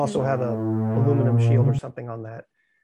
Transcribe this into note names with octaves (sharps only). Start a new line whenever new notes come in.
A2
A#2
C#3